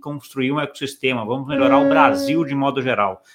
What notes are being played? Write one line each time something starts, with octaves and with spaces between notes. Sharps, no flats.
C#4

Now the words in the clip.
construir um ecossistema, vamos melhorar o Brasil de modo geral.